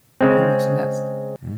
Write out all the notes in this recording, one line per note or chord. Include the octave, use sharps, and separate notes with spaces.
C#3 G#3 C4